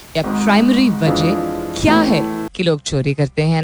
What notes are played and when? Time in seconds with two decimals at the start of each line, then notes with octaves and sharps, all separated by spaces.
0.24 G#1 G#2 G#3
1.06 F2 E3 G#3 D4 F4
1.87 A2 E3 A3